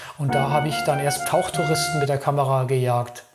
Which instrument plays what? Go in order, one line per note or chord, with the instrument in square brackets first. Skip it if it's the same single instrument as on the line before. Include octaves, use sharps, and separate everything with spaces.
[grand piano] D2 D3 F3 A#3 [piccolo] F#5
[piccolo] F#5
F5
G5
F#5
F5
F#5
[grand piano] D#2 D3 F3 [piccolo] F5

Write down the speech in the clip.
Und da habe ich dann erst Tauchtouristen mit der Kamera gejagt.